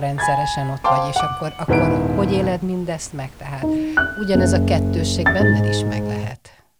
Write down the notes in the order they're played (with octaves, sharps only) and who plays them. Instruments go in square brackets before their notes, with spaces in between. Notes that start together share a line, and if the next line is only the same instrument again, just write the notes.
[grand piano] G#5 B5 G#6 A6
C5 F5 G5 A5 C6 D6
F#5 D6
D#1 G#2 B3 E4 D7
[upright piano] D#4
F#6
F#1
A6
G#2